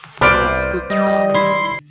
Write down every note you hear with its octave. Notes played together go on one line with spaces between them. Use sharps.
C2 B4 C5 D5 D6 F6 D7
G3 D#5
E4 C6